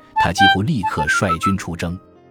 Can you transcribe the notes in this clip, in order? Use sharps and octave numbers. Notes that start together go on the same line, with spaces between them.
A5
G5
A5
A5
G6
F6
E6
E6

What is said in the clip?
他几乎立刻率军出征。